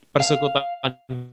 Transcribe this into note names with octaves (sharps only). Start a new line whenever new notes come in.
F5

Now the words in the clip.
persekutuan